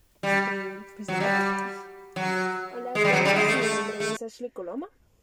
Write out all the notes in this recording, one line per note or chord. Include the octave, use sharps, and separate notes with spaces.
G3
F#3
G3
F#3
G#3
G3
F#3
G3
G#3
A3
A3
A3